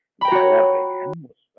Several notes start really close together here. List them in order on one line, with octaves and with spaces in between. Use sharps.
B5 G5 A#5 F#4 C#5